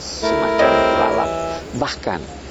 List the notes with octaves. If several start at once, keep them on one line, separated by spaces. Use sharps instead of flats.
A3 E4 A#4
C4 G4 C#5 D#5
E3